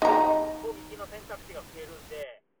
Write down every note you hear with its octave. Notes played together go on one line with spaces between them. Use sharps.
D#4 A#5